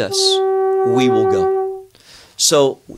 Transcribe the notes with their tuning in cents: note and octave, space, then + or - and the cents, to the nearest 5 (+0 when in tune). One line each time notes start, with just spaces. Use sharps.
G4 -40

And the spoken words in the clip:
us, we will go. So